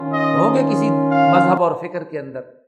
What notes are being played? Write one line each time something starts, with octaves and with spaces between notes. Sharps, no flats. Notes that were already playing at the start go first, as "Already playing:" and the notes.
Already playing: D#3 C#4 F4
D#5
F5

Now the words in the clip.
ہوں گے کسی مذہب اور فکر کے اندر۔